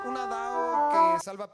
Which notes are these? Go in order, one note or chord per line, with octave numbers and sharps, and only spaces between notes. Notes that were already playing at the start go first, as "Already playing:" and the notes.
Already playing: G4
E4
D4
E4